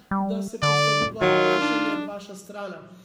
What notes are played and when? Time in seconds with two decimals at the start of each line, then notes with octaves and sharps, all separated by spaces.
0.11 G3
0.62 D3 D5
1.21 D#3 F#3 F4
1.61 D4